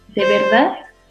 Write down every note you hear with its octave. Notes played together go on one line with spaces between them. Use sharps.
C5